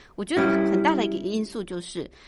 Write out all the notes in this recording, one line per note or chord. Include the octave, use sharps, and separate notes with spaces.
G3 C#4 E4